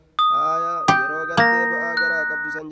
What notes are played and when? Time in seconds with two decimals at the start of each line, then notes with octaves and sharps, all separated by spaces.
0.19 D#6
0.88 G4 G6
1.37 A#3 A#5 A#6
1.97 F#6